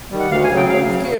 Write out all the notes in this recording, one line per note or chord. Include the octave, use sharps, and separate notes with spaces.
D#3 G3
F#5
D2 F5
G#5
C#3 F#3
G5
D2 F5
C#3 F#3